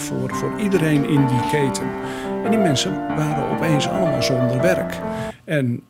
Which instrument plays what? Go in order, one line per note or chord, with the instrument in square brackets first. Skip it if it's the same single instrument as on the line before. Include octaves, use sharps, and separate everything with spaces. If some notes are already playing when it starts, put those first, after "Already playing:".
Already playing: [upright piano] D3
G2
C3 C6
C3
D2
A#3
D2 A5
A5
D2
A5
G3
C3
C3
G3
A#2 F5
E5
F5
A#2
D3
D2
A#3 G5
A5
A2 D5
C5
F3 G5
F5
D2 E5
D5
A#2 E5
D5
E5
A#2 D5
F2 E5
F2
A3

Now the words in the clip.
voor, voor iedereen in die keten. En die mensen waren opeens allemaal zonder werk. En